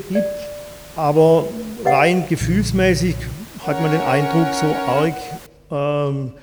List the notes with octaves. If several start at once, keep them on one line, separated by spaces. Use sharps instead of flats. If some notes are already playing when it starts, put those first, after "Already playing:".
D5
G4 B4 D#5 F5 F#5
B1 A#2 D3 F3
C#4 A#4 C#5 F#5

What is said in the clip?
gibt. Aber rein gefühlsmäßig hat man den Eindruck, so arg ähm,